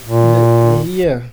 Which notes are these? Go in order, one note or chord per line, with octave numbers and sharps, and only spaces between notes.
A#2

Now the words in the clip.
The- yeah.